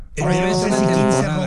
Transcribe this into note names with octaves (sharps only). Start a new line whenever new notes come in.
F#3
C3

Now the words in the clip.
Ahora, yo debe no ser sé una si 15 temporada.